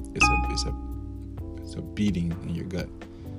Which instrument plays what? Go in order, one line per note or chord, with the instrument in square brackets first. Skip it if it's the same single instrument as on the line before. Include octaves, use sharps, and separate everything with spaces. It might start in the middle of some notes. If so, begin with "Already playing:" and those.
[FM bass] B1 [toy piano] D4 D#6 [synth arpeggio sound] D#7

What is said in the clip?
it's a it's a it's a beating in your gut.